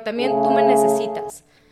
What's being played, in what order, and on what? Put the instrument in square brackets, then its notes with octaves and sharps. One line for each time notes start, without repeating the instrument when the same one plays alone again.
[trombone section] C#3 A3 G#4